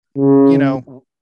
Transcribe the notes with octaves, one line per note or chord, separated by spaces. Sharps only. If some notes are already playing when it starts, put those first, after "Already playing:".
C#3